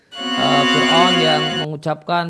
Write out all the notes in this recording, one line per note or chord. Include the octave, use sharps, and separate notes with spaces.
B3 C4 F#4 C#5 F5 F#6